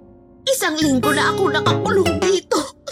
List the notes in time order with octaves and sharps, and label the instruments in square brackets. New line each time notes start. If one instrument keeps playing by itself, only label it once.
[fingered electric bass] G#1 G2 [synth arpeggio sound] A6
[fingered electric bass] G2 C3 [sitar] G#4
[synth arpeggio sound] A2 C#3
[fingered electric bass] G2 F#3
[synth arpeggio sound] F2 E5 E7
F#3